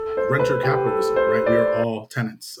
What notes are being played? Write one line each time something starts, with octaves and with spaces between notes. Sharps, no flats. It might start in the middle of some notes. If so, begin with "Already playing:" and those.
Already playing: A4
C5
B4
G4
A4
C5
D5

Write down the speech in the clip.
renter capitalism, right? We are all tenants.